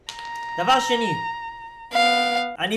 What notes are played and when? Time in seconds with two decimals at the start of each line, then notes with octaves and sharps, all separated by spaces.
0.13 A#5
1.93 B3 F5